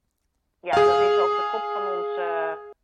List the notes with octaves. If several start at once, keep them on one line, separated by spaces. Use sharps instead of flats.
G#4 F5